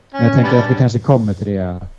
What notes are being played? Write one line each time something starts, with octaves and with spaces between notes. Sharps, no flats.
C#4
G3 B3 D4